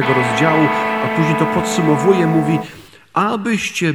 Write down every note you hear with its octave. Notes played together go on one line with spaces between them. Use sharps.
A3 B3